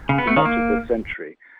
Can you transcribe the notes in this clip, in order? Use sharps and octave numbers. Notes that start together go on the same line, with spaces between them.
C#3
B3
A3
D#3
A#3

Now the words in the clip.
for much of this century.